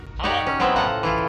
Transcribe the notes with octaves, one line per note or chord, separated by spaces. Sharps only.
D#4 F#4 G4 C#5 D5
C#4
F#3 G#3 B3 C4 E4 E5
A2 C#3 F4 A4 F#5 A#5
E3 E4 F4